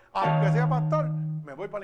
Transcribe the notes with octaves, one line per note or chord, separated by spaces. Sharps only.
D#3 C#5 F5 A5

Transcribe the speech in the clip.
aunque sea pastor, me voy para